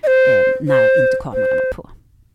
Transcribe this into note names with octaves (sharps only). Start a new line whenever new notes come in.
D#5
C5
C5
C5